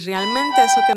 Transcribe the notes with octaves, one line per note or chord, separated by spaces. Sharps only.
B5
G5